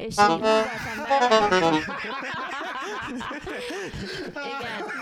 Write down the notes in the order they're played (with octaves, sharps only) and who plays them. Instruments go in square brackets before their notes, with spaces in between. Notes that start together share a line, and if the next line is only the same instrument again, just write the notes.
[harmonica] G#3
E3
A3
C#4
B3
A3
G#3
F#3
E3
D#3